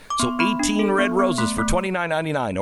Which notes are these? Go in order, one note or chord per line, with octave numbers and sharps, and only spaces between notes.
D6
B3 C6
B3 B5
D4
A4
B3
B3
A3 C6
A3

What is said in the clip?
So 18 red roses for $29.99